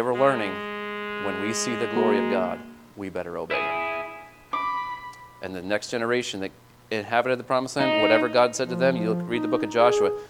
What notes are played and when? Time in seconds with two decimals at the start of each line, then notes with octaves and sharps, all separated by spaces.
0.14 G#3
1.96 A#3 F#4 A#5
3.51 E4 G#4
4.53 B5 D6
7.80 D#4
8.62 F3
8.95 F3
9.28 D#4
9.78 G#4